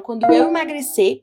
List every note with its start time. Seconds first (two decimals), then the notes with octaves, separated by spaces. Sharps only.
0.23 F5
0.29 E4
0.35 D5
0.40 G5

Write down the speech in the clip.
quando eu emagrecer,